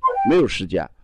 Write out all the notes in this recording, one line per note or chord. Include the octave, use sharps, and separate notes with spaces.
C6
B4
G5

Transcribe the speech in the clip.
没有时间，